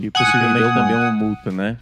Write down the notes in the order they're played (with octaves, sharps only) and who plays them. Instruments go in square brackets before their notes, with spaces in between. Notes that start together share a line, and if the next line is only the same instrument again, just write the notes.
[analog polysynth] F#5 G#5 D#6